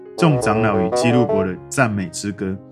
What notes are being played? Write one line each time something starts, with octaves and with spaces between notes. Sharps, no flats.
A2
B2
A2
A2
A2
B2
E3
D3
A3